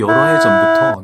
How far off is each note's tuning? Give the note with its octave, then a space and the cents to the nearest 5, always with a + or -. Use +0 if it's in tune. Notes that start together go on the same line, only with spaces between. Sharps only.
E4 -10 F#5 +0